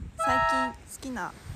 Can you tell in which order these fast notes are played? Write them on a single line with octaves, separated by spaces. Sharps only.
E5 G#5 A#5